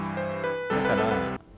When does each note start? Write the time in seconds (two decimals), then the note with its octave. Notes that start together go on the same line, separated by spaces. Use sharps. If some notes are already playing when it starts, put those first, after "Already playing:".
Already playing: G2 E3 G3
0.17 C5
0.44 B4
0.70 C2 C3 G3 A4
0.85 B4
0.98 A4
1.11 B4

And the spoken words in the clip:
だから